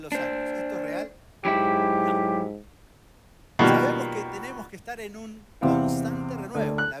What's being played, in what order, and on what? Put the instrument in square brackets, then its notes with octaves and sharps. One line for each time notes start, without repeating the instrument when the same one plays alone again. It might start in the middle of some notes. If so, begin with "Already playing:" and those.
[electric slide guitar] D4 C5
[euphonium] G#2 [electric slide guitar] F#3 E4 E5 [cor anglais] G4
[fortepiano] B2 D#3 F3 G3 A#3
E2 C3 C4 F5
D2
F#6